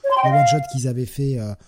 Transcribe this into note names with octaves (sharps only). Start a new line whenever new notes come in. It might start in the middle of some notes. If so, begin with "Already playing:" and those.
C#5
C6
G5
D#5
F5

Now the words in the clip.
le one shot qu'ils avaient fait